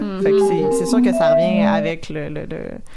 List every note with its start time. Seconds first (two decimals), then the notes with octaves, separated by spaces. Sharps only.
0.21 G4
0.41 G#5
0.58 A#4
0.71 C4
0.89 B3
1.13 E5
1.26 E5
1.42 G#3
1.53 D5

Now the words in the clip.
Mhm, fait que c'est, sûr que ça revient avec le, le, le,